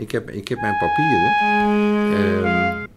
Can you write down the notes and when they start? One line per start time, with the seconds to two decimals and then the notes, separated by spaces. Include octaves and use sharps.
0.59 G#5
1.43 G#3
2.44 F5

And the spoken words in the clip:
Ik heb, ik heb mijn papieren. Um,